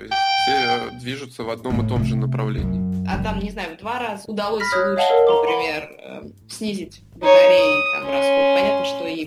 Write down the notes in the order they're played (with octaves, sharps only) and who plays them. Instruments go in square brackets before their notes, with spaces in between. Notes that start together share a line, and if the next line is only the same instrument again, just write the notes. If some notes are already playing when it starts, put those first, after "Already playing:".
[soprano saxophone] G5
[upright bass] A2 E3
C3 A3
F#2
F#1 F#2
[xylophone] B5 F6 A#6 B6
C#5 D#6 F#6 G#6
C#5 D#5 F5 F#5 A5
A4 A#4 C#5 D#5 F5
A#5 C6 D6
F#5 B5 C6
[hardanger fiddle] D#4 C#5
D#6
C#4 C6